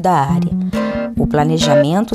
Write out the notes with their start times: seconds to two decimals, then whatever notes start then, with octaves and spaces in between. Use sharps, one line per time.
0.29 F3
0.51 F#3
0.73 D#3 G3 A3 C4 F4
0.95 A#3
1.17 A#3
1.39 B3
1.61 G3 A#3 B3 D#4